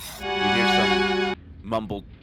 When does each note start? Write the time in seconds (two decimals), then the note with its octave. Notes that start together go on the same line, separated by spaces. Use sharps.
0.23 G3 F#4 F#5 G#5